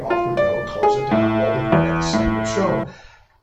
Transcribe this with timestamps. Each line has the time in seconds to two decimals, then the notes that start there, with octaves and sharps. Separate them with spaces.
0.10 F4
0.37 D5
0.83 G#4
1.11 A2
1.72 E2
2.13 A2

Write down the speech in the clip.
Off we go, close it down, roll the credits, end of show.